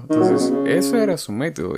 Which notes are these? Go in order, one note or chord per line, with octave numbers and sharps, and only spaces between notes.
D#3
F#3
C#3
B2
C#3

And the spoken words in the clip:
Entonces, eso era su método.